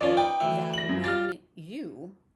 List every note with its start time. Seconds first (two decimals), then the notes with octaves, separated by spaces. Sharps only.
0.01 D#3 F3 C#4 F4 D5
0.17 D#4 B4 G5 D6
0.40 D2 E3 E5
0.73 A#6 F#7
0.89 F#2
1.04 F4 G4 F6 A6